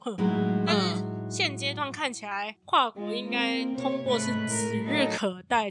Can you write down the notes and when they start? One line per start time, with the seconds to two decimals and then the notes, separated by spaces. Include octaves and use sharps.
0.18 A2 F#3 G#3 D#4 E4
2.96 G#3 F4
3.26 A#3 C4
3.77 C3 C#5
4.06 G#2 A3 B4
4.46 A2 A#4
4.84 F#3 D#4 A4